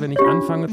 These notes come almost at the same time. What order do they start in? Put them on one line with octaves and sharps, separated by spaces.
C#5 G4 C#4 F4 D4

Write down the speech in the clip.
wenn ich anfange mhm.